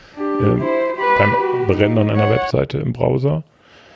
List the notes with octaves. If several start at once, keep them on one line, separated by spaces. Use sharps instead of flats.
D4 G4
E4 C5
G4 B4
F#4 G4
D#4
C#5 F#5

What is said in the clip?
ähm, beim Berendern einer Webseite im Browser.